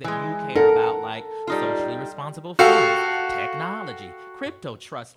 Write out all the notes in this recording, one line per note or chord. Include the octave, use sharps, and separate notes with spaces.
E3 G#3
A4 A#4 F#5
G3 D#4 F4
F#4 G4 A4 F5 F#5